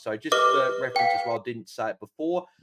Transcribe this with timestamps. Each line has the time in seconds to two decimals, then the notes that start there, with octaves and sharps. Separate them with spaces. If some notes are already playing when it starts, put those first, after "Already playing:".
0.32 G4 B4 D#5 D6 F6
0.95 B4 F5 G5